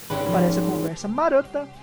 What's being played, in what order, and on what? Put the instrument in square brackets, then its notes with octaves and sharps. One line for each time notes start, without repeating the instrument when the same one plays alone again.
[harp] G#1 [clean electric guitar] C#4 G4 B4
[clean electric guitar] F3 C#4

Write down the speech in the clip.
Para essa conversa marota,